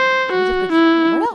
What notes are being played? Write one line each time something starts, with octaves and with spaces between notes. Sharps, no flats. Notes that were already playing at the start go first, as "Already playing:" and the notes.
Already playing: C5
F#4
E4